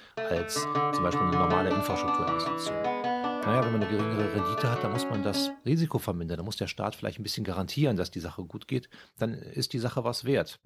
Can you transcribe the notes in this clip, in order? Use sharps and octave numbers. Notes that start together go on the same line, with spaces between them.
A3
A3
D3
D3
D3
D3
D3
A3
D4
B3
D4
E3
E3
G#3
B3
B3
D4
A2
A3
A3
E3
A3
D4
A3
F#3
C#4
C#4
C#4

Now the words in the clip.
als zum Beispiel eine normale Infrastrukturinvestition naja, wenn man eine geringere Rendite hat, dann muss man das Risiko vermindern. Da muss der Staat vielleicht ein bisschen garantieren, dass die Sache gut geht. Dann ist die Sache was wert.